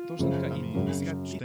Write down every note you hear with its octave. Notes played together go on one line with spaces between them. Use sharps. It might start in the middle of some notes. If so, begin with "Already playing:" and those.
Already playing: F4
F#2 C#3 F3
F#2 C#3 F#3